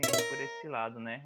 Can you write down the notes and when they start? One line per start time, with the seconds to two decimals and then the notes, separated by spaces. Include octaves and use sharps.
0.03 E5
0.08 C#5
0.13 E5
0.18 A#4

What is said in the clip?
indo por esse lado, né?